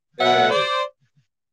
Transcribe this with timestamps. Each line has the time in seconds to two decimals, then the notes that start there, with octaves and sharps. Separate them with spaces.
0.20 B2 F#3 E5 F#5
0.50 C5 D5